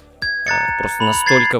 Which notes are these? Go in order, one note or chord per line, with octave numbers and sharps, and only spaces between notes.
G#6
A#5 F#6 A6 C#7
B5 F7 F#7
G#6 A6 C7